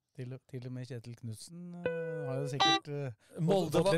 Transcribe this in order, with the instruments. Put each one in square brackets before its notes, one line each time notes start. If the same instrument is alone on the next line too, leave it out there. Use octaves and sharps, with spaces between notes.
[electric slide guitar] B4
[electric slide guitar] E4 G5 [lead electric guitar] G4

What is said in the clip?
Til, og- til og med Kjetil Knutsen uh, har jo sikkert uh, Molde fått var-